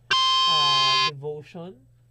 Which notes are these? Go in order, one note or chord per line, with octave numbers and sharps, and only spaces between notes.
G4 C6